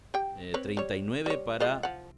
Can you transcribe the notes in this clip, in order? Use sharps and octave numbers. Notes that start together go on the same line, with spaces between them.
G4 G5
C4 B4 C#5
G3 C#5
G3 C#5
G#3 F4 D#5
F3 F#5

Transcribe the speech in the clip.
39 eh, para